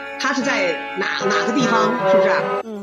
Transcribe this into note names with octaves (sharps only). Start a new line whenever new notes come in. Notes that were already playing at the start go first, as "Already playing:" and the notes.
Already playing: A3 C#4
A3 C#4
G3 B3
E3 G3
F#3 A3
G3 B3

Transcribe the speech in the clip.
它是在哪哪个地方？是不是？嗯。